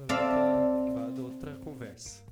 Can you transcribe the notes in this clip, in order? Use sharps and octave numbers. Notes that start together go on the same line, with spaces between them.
C4 A4 D5 E5 F5